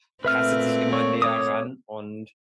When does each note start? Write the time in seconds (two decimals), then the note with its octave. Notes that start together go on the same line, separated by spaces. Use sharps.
0.25 A#2 A3 C4 B4 E5 F6
0.93 C#5
1.22 C#5 D6 D#6